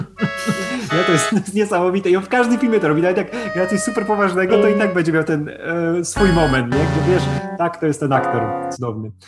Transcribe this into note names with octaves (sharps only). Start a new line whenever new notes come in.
C#5 E5
G#4 D#5 E5 F#5 A5 C#6
D4
D#5
G3 G#3 C#5
G1 C#4 F#6 G#6
E2 C#3 F#3 G3
C#3 F3 B3